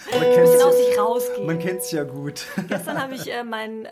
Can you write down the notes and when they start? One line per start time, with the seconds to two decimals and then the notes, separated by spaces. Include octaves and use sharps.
0.12 B3 B4